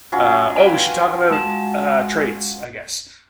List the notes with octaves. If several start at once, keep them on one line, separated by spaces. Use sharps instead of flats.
F#3 C#4 F4
B4 G5 G#5
G#3 A5